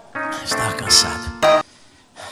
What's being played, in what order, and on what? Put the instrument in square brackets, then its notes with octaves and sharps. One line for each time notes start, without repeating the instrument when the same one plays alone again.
[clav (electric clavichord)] C#4 D#4
A3 C4 D4
A#3 F4 A4
[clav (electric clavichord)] D#3 E4 [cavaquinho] D#5 G5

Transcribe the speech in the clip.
estava cansado.